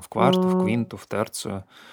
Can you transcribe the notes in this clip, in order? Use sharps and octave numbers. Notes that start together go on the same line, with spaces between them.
F#3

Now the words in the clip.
в кварту, в квинту, в терцию,